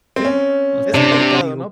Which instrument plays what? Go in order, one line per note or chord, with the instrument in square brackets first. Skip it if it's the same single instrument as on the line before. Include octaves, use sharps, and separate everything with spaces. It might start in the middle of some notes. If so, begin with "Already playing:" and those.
[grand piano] C4
C#4
[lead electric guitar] C3 [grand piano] D4
[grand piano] C4